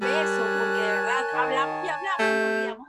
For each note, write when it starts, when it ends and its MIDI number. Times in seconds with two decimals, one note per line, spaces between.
0.02 1.22 55
0.02 1.68 70
0.02 2.32 73
0.02 2.32 80
0.02 2.32 81
0.02 1.48 90
1.33 1.94 51
2.19 2.75 57
2.19 2.70 67
2.19 2.65 91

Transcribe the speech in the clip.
beso, porque de verdad hablamos y hablamos y nos olvidamos